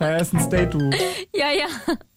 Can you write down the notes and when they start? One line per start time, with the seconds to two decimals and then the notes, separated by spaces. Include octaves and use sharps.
0.35 B2 E3 F3 A#3 C#4
0.55 B1 A#2 D#3 D#5 E5 G5
0.80 G6
0.99 F3 F#4 F5 C#6